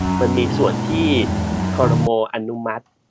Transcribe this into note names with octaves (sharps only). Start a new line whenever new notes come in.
F#2
C#3
G#2 B2
F#2 A2
E2 G#2
F#2
B2 D#3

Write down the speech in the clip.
มันมีส่วนที่คอรมออนุมัติ